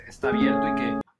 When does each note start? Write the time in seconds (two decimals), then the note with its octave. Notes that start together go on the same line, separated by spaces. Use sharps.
0.24 G#4
0.32 A3
0.41 C#4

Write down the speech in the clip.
está abierto y que